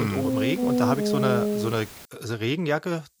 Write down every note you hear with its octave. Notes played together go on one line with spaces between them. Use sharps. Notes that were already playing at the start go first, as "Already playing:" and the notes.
C4
B3
G#3